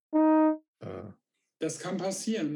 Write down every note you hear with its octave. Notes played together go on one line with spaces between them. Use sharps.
D#4